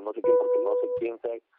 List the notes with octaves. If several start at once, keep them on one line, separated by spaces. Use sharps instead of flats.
B4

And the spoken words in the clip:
no sé quién porque no sé quién sea